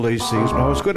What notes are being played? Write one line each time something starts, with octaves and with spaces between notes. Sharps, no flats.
A#3 B3 G4
C3 G#3 G5 C#6
C#2 G#3 A3 D5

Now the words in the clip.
these things, but I was good